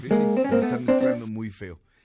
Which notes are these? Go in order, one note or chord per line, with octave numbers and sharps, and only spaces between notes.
G#3 A#3
C4
C#4
A#3 C4
A3 B3
C4 D4
C4 D4